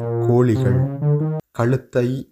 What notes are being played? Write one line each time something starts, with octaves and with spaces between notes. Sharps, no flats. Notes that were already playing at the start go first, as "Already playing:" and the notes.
Already playing: A#2
C3
B2
C3
C#3
D3
D#3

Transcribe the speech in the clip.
கோழிகள் கழுத்தை